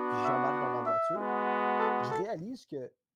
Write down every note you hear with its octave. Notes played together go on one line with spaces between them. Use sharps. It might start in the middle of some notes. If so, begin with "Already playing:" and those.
Already playing: B3 D4 F#4
E5
F#5
E5
G#3 B3 F#4
A4
A4